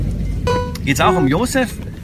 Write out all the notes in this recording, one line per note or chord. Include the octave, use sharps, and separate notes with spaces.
B4
F#4